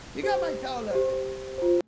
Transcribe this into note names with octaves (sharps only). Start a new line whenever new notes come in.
G4 C5
G4 C5
F4 C5